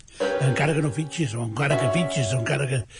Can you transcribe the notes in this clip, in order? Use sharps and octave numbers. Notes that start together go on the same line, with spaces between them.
C#4 G4 A#4 B4 C#5
C#4 F#4 E5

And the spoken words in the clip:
encara que no fitxis, o encara que fitxis, o encara que